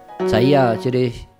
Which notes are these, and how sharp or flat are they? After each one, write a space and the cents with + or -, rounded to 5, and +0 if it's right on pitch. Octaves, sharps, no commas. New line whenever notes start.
F#3 +10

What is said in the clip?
知影这个。